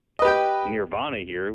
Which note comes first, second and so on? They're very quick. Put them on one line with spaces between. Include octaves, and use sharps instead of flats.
D#5 B4 G4 G5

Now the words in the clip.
uh, nirvana here.